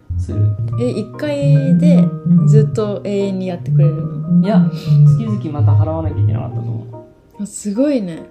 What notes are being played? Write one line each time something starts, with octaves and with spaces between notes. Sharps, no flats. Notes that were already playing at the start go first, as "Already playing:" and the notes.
F2
F#2
G#2
A#2
A#2
B2
D3
D#3
F3
F3
D#3
F3
D#3
D3
B2
B2
D3
D#3
D#3
F3
F#3
F3
D#3
D3
B2
A#2
B2
G#2
F#2
F#2
G#2
A#2
B2
A#2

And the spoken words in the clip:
する。え1回で ずっと永遠にやってくれるの。いや月々また払わなきゃいけなかったと思う。あすごいね。